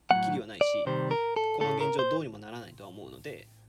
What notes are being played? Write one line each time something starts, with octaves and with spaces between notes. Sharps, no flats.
A2 F#3 A3 F#5
D5
C3 D#3 G3 C5
A#4
A4
A2 A3 A4
A#4
C5